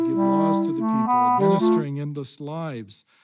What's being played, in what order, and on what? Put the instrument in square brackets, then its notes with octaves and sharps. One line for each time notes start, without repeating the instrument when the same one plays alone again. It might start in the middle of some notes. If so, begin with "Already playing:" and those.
Already playing: [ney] E4
[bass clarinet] G3
A3
B3
[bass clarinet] G3 [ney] G4
[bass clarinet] A3 [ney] F4